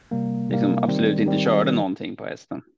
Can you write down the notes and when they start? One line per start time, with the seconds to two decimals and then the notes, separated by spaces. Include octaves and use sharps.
0.11 C3 G3 A#3
0.49 C3 G3 A#3
0.88 D#3 G3 C4
1.26 D#3 G3 C4
1.64 D#3 G3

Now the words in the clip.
liksom absolut inte körde någonting på hästen.